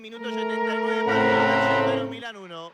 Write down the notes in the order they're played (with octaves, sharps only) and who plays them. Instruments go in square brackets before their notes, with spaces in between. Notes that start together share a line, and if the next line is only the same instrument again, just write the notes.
[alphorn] A3 [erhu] A#4
[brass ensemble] A2 C#3 C4 [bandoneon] F#5 A#5 B5